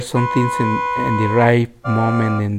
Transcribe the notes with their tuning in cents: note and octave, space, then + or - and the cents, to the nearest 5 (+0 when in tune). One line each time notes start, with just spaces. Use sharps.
B4 +0 C6 +20
C4 -25 D5 +0 F5 +5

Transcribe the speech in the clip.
some things in, in the right moment and